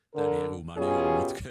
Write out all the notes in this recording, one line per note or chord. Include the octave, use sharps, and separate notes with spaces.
D3 A#4
B2 C#4 F4 G4 G#4